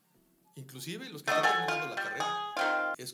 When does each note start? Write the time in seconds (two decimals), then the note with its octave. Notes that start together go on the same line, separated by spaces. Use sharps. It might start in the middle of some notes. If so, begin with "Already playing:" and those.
1.28 A3 D4 F#4 D#5
1.43 F#3 A4 F#5 G#5
1.68 F4
1.97 G3
2.20 G#4
2.57 D#3 C4 F4